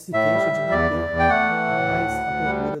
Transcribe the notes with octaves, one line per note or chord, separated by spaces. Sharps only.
A2 E5
G3
G3
E2 D5
E2
E2
G5
A3 F#5
E3
A2
D2
D2
D2
G3